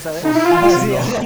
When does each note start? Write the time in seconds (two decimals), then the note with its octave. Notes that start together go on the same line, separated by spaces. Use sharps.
0.25 D#4
0.35 E4
0.45 F4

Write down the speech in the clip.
¿sabes? Uf, Ajá, pues sí, no.